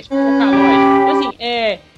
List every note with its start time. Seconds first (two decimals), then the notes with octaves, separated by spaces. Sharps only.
0.11 C#4 B4
0.53 G4 B5